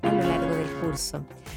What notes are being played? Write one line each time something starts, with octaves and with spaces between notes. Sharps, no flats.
C#2 C#3 F4 F5
C#4 C#5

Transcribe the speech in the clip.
a lo largo del curso.